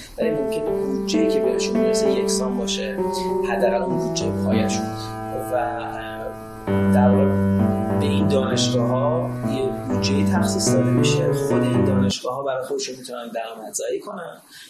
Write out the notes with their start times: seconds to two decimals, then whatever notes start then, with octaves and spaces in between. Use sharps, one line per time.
0.22 A3
0.67 G3
1.14 A3
1.44 G3
1.75 A3
2.05 G3
2.98 F#3
3.29 G3
3.60 F#3
3.90 E3
4.21 G2
4.52 A2
6.67 G2
7.13 G2
7.59 A2
7.90 G2
8.20 A2
8.52 B2
9.43 A2
9.90 G2
10.35 A2
10.66 B2
10.97 D3
11.28 C#3
11.50 B2
11.74 G2